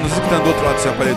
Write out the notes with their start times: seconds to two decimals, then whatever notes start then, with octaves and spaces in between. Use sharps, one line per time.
0.11 F#3 C4 D#4 G#4 C5 D5 D#5 G5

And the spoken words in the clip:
nos escutando do outro lado do seu aparelho